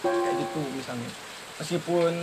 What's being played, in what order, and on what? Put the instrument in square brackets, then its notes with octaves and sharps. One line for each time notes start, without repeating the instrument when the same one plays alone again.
[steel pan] F4 C#5 G5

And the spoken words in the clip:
kayak gitu misalnya. Meskipun